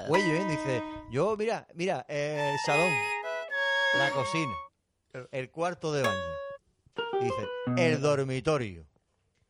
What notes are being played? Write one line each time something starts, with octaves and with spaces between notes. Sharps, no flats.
D#4 B5
A5 A#5
G#4 D#7
B4 E5
C#5 A#5 G#6
C#6
C#5
A#4
G4
C5
B4
B2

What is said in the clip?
a cuello, ¿eh? Dice, yo, mira, mira, el salón, la cocina, el cuarto de baño. Y dice, el dormitorio.